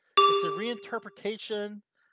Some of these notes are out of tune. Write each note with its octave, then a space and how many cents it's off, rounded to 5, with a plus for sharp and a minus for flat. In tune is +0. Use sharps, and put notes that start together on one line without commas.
G4 +30 D6 -15